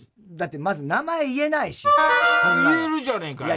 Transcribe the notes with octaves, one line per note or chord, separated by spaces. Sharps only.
D5
D#4
B4
F5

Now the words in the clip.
だってまず名前言えないし。そんな。言えるじゃねえかよ。